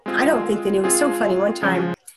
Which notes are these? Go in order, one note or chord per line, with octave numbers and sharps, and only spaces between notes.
G#3 C4 F4 G#4
G#3 C4 F4 G#4
C#3 F3 G#3 C#4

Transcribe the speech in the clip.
i don't think that it was so funny one time